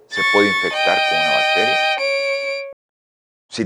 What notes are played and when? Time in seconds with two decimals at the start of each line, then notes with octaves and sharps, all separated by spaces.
0.13 C#6 A6
0.73 D#5 G5
1.99 C#5 D7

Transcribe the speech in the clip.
se puede infectar con una bacteria. Si